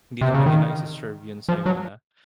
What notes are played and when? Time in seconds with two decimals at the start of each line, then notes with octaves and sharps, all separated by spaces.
0.21 C3
0.34 C#3
0.46 D#3
1.49 F3
1.66 F#3